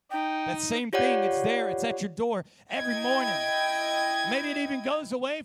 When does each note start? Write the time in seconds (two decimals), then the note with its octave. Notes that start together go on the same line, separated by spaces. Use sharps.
0.11 D#4 G5
0.93 F4 G4 C#5 D5 F#5
2.72 E4 D#5 G5 G#6